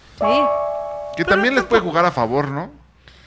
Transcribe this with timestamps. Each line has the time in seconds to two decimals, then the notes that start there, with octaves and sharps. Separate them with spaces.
0.21 D5 E5 G#5 C#6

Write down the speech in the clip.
Sí. Que Pero también les puede jugar a favor, ¿no?